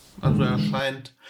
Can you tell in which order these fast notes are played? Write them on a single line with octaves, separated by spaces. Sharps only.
D3 A3 G#3 E3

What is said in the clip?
also er scheint